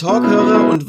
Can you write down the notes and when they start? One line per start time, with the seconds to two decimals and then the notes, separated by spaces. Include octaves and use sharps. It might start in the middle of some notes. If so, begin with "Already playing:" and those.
0.09 B2 B3
0.23 C#3 E4
0.38 F#3 B3
0.54 G#3 E4